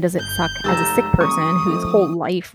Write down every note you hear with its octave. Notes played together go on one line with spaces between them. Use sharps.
G1 G6
F1 G#3 G4 A#5 E6 A6
F#2 G#3 C#6 D#6
F3 A3 C4 D#4